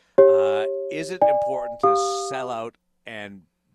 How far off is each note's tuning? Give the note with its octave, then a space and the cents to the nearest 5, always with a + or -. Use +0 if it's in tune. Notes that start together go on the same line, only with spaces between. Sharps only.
G4 +0 C#5 -20
D5 +25 G#5 -25
G4 +0 F5 +10 D#6 -30